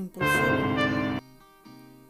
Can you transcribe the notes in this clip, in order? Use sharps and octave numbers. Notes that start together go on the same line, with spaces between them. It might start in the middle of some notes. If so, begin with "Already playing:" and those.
D2 D3 C5
C2 C3
G#2
D5